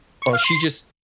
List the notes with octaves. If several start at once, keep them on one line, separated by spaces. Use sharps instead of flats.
C#6
F5
C6